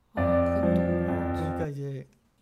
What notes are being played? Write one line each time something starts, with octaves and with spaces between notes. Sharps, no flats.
F2 D5
F3
F2